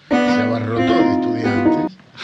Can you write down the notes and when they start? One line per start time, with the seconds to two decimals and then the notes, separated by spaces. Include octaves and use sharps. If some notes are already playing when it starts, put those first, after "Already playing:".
0.11 B3 D4
0.76 C4 F4
0.88 F4
0.99 D#4
1.44 B3 G4
1.55 F4
1.65 D#4